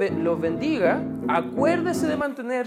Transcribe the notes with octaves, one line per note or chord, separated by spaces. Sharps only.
F#2 E3 A3 D#4
C2 B2 A3
G2 D#3 A3 C4 E4
C3 F#3 B3
A2 E3 A3 C4 F#4
F#2 F#3 C4 F#4